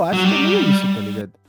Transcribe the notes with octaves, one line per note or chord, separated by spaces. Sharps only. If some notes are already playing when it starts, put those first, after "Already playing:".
F#3
G3